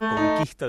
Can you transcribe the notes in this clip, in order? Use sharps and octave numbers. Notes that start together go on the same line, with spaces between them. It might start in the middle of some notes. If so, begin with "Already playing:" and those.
Already playing: A3
D#4